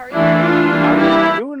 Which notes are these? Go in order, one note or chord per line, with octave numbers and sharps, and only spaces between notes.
E3 A3 D4 E4
D4 F4
E3 G3 A#3 D4
E4 G4